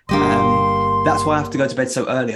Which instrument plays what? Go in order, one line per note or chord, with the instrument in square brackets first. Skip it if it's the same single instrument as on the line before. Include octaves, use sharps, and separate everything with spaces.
[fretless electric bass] G1 G3 D4 [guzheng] A#3 G4 D#5 [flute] C6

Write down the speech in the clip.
Um, that's why I have to go to bed so early.